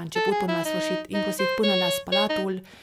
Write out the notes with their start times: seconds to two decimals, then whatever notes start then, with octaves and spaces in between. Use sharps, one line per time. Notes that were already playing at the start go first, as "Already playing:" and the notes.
0.16 A4
0.32 G#4
0.48 E4
0.65 D#4
1.14 D#4
1.39 C5
1.63 C#5
2.12 C#5
2.30 D#4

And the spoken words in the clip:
început până la sfârșit, inclusiv până la spălatul